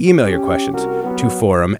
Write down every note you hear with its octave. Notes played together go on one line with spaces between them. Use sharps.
C#4 G4
C2 F#4 A#4
F#3 B3